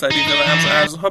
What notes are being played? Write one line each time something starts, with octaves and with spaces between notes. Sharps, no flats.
D#4
D#4
E3
G3